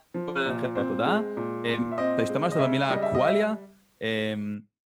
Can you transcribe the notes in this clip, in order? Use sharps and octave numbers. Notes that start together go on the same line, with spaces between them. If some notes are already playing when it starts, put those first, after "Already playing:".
F3
A#2
C4
G#3
A#2
A#2
E5
C4 D#5
G#3
D#5
C#3 E5
G3 D#5
E5
D#5
E5